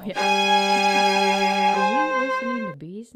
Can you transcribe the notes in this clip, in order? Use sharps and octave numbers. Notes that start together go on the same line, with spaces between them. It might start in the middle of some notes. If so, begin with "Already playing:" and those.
G3 G#5
C5